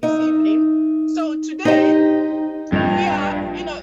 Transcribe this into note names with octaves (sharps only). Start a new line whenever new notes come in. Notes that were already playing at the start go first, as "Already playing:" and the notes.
D#4 E5
D#4 G4 C5 D#5
A#1 G2 D#5 F7